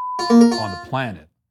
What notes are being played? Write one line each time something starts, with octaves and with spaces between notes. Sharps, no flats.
F4
A#3
A#4
F4